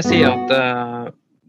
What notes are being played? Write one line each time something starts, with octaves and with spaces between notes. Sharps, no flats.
B3
F#4
B3
F#4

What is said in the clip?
jeg si at uh,